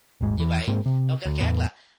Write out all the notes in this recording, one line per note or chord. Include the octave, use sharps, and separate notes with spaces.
D#1 G#1 G#2 G#3
E2 E3
G#2 G#3 A#3 C4
C3
D2
E2 A2 B3